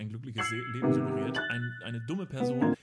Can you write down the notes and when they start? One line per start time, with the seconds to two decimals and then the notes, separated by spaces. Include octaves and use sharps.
0.38 E6 G#6 C7 C#7 F#7
0.82 C3 D#3 B3
1.35 F#6 A6 F#7
2.40 B3
2.61 A1 D3 A#3 C4 F4 G#6